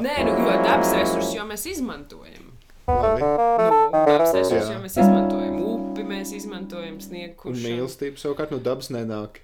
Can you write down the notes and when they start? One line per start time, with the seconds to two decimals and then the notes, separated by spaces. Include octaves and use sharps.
0.17 F3 F#3 G#3 A#3 C#4 E4
2.88 B3
3.03 A3
3.20 D3
3.38 A#3
3.58 A3
3.71 A4
3.93 D#3
4.06 D3
4.19 E3
4.33 F#2
4.50 F2
4.96 G3 C#4 D#4 F4 C#5 E5